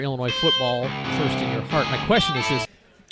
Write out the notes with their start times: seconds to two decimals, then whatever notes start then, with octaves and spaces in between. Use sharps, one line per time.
0.30 C5
0.83 C#2
1.04 C2 E3
1.70 D2 G#4
2.16 G4
2.36 E4 A4